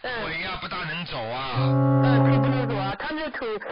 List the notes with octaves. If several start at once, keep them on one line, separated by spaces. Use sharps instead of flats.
C3 C#4